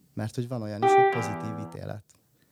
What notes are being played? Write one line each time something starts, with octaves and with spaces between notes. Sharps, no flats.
G4
E2